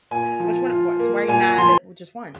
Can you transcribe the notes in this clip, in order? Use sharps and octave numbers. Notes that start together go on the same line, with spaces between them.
A#2 G#5
F3
F4
A#3
A#2 G#5
F3 C6